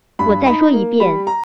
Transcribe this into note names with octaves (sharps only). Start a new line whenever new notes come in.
G2 B5
D#4 B5
A#3
G3 B5
A#5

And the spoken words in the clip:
我再说一遍，